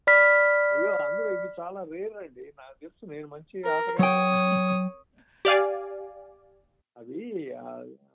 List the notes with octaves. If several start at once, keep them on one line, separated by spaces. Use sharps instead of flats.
D5 B5 F6 B6
A#4
F#3 C#5 G5 D#6
G4 D5 F5 G#5